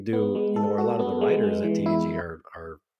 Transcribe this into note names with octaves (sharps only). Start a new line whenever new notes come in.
B3
G#3
A4
F#4
B3
G#3
G#3
E3
E4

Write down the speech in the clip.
do, you know, or a lot of the writers at TDG are are